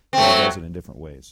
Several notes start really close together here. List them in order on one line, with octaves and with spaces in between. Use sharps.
C4 A3 F#3